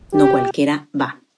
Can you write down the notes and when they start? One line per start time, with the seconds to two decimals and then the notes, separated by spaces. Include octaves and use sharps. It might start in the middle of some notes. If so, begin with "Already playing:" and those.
0.14 G4